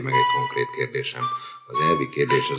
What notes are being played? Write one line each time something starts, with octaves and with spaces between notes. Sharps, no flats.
B5
D6
C#6
B5